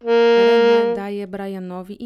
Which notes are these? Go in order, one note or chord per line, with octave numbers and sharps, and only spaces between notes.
A#3